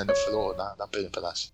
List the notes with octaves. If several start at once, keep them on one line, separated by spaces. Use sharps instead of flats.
C#5